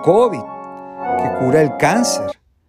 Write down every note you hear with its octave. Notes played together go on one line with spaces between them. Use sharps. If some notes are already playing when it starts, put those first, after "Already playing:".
Already playing: C#3 G#3 C#4 C#6
C#3 F#3 C#4 A5
F#2 F3 B3 F#5
A5
F5
G#2 F#3 C#4
D5